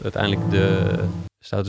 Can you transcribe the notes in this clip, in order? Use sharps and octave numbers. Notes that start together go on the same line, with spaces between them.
F#2 A2 D3 E3 F3